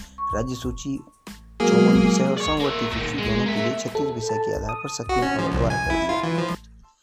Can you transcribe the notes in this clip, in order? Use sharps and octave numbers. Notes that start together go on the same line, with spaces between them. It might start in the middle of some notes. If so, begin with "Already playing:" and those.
C#6
F#3 G#3 A#3 F#4 G#4
C#5 D5
A#3 E5
A#2 D#3
G#3
A#3 E5
A4
A5
D#6
F#4
C#4
F3
C2
G#5
E4
F4
E3
F3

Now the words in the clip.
राज्य सूची चौवन विषय और समवर्ती सूची दोनों के लिए छत्तीस विषय के आधार पर शक्तियों का बंटवारा कर दिया।